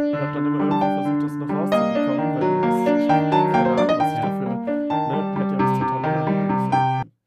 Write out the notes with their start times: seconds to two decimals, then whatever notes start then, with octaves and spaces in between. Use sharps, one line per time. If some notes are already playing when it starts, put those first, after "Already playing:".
Already playing: D4
0.13 D3
0.36 D3
0.59 G3
0.71 A5
0.81 D4 G5
1.05 D3
1.27 D3
1.49 G3
1.72 A#3 D#5
1.95 D4
2.18 D#3
2.41 F#3
2.63 A#3
2.86 D4
3.09 D#3 G5
3.32 F#3 A5
3.54 A#3 G5
3.65 C5
3.77 D4 D5
3.89 D#5
4.00 D#3 G5
4.23 G3
4.46 A#3
4.67 D4
4.90 D#3 A5
5.13 G3
5.36 G3
5.59 C3
5.81 C3
6.04 D#3
6.27 G3
6.49 C3
6.72 C3 G5